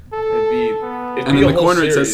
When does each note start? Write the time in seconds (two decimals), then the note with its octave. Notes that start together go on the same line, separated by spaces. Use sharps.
0.13 A4
0.82 B3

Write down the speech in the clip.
It'd be. It'd and be in a the whole corner it says series.